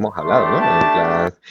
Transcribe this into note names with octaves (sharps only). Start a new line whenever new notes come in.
A3 D4 G4 C6
A5